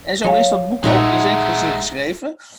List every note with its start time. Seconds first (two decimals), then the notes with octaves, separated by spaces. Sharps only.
0.25 F#3 C#5 F5
0.84 A#1 G#3 A3 D#4 E5 F#5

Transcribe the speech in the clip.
En zo is dat boek ook in zekere zin geschreven.